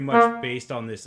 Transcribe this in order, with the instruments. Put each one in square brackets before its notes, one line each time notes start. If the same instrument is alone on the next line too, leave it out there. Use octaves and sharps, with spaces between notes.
[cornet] A#3